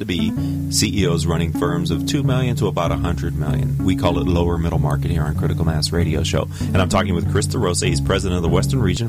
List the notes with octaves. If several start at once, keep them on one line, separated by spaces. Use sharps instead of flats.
A3
B3
F2 D3 C#4
F2 D3
C#4
F2 D3 D4
C#4
F2 D3
C#2 C#3 C#4
C#2 C#3 B3
C#4
D4
C#2 C#3 C#4
C#2 C#3
F#2 D3
F#2 D3
F#2 D3 B3
A3
B3
G#3
F#2 D3
C#2 C#3
C#2 C#3 F#3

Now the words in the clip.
to be CEOs running firms of two million to about hundred million. We call it lower middle market here on Critical Mass Radio Show, and I'm talking with Chris DeRosa. He's president of the Western Region